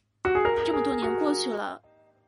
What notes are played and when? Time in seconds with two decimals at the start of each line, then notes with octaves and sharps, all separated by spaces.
0.25 F#4
0.35 G#4
0.45 A#4
0.73 G#4
1.02 F#4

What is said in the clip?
这么多年过去了，